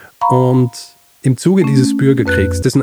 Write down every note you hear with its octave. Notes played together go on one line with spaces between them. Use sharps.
F5 A#5 B5 C#6
A3 C#4
F2 B4 F#6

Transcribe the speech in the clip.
Und im Zuge dieses Bürgerkriegs, dessen